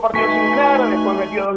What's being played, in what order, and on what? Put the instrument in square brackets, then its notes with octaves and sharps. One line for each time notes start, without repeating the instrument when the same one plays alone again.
[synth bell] A3 G#5 [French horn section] D#4 [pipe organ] F#4 B4 E5 [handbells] C#6 B6